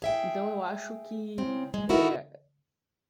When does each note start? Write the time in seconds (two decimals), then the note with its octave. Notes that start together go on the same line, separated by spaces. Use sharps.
0.02 G#4 E5 G5
1.38 C#3 C4
1.74 G#3
1.89 D#4 E4 F#4 A4 A#4